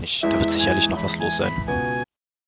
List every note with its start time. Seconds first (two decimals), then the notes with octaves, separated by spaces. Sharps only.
0.23 E2 E3 G#3 E4 E5
0.59 G#5
0.96 E2 E3 G#3 E4 B5
1.20 G#5
1.44 B5
1.68 C#2 B2 B3 F#4 G#5